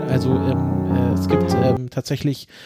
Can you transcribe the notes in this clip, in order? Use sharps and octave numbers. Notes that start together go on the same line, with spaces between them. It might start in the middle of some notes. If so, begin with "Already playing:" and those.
Already playing: D#3 F#3 A4
F#2
F#2
D#3
F#3
F#2
F#2
F3 G#4
A2 G4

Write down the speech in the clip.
Also ähm, äh, es gibt ähm, tatsächlich